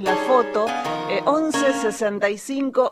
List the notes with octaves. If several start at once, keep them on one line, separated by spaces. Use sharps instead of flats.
G3 D#4 G#4 C#5 A5
B3 F5 G#5
D#3 F3 A#4
A#3 C#4 A#4